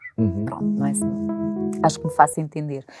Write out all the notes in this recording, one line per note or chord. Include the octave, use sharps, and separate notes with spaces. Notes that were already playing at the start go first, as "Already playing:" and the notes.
F#2 E4
D#3 G#3
F#2 E4
E4
D#3 G#3
F#4
E2 A#4
B4